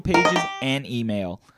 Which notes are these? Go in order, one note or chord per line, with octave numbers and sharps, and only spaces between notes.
A#4
D#5
G4